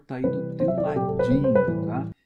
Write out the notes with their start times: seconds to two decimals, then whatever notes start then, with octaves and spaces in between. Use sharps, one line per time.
0.24 C3 E3 G3 B4
0.60 C3 F#3 C5
0.68 E5
0.78 D5
0.86 A4
0.96 C3 F#3 G4
1.08 A4
1.19 B4
1.31 C3 G3 B4
1.44 C5
1.55 B4
1.67 A2 E3 G3